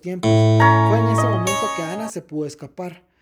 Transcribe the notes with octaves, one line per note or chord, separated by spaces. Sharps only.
A2
C#4 A#5
D#5
C#5